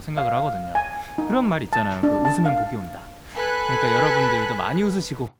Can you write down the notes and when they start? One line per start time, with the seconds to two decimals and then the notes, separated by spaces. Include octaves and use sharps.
0.17 F5
0.37 F5
0.75 G#5
1.18 D#4
1.73 A5
2.03 D4
2.25 A5
2.46 F5
3.35 A4 B4 G#5 B5 F#6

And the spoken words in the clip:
생각을 하거든요. 그런 말 있잖아요. 그 웃으면 복이 온다. 그러니까 여러분들도 많이 웃으시고